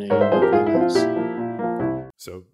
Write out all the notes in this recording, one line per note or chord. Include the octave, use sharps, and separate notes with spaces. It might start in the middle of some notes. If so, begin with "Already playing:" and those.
G#2 A#4 C#5
C5 E5
F3 C4 G#4 C5
G4 A#4
G#2 F4 G#4
E4
F3 C4
F4
A#2 E4 G4
F3 A#3
A#2
F3 A#3
C2 E4